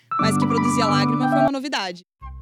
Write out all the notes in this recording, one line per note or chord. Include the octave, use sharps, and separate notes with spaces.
E6
G2 D3 G3 B3 D4 D6
B5
D6
B5
D6
E6
D3 B3 D4 D6
G5
E5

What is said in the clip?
mas que produzia lágrima foi uma novidade.